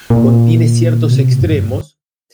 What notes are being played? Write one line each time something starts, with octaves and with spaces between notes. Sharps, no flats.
A#2
C3
A#2
F#2
G2